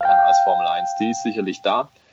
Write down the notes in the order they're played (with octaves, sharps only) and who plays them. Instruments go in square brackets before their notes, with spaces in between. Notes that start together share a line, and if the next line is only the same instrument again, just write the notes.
[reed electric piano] F5 G5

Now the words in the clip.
kann als Formel 1, die ist sicherlich da.